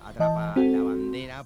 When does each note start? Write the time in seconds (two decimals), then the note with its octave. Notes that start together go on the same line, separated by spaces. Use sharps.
0.20 E3 D#5 A5
0.56 C4 F#4 A4